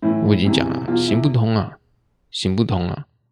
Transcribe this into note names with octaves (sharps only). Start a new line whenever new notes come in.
A2 E3 E4
E2 C3 E3
E2 B2 F4
E4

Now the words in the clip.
我已经讲了，行不通啊，行不通啊！